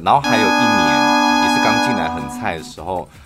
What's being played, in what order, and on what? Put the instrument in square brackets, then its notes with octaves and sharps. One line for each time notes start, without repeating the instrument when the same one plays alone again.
[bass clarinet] B3 [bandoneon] D4 [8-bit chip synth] G#5